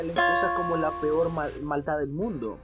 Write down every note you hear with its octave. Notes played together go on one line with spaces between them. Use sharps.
F4 C#5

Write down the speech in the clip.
a la esposa como la peor maldad del mundo.